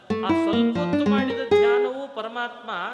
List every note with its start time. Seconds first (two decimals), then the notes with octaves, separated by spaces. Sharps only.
0.10 A3
0.29 E4
0.53 A#3
0.75 F3
0.93 D4
1.06 G#3
1.18 C4
1.30 A#4
1.51 G#4